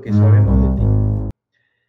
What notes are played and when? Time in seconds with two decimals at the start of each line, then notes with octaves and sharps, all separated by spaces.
0.11 G#2
0.48 C2
0.80 G#1